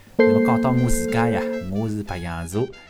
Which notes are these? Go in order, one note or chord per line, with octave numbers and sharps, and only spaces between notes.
A#3 A4 C5 G6 C7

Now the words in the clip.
那么讲到我自家呀，我是白羊座，